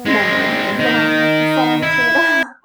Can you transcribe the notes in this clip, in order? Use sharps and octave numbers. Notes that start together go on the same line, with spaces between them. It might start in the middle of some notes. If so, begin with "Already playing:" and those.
G#3 C4
D#3
E4